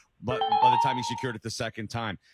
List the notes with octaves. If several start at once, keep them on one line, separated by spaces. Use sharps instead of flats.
A4
G5
G#5
A5
A#5